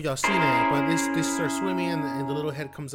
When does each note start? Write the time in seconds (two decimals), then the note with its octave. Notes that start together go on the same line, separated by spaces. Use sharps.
0.24 C#4 E4 G#4 A#4 C5